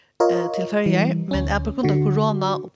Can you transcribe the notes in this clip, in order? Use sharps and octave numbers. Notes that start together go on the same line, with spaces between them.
F4 A#4 C#5 D#5
E3 G3
D2 C#4
D3 F#4